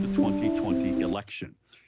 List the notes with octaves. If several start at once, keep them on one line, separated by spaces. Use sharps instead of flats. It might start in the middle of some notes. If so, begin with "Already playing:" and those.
Already playing: G3
D4
E4
C4
E4